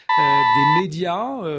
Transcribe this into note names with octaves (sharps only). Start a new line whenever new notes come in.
A5 B5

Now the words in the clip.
des médias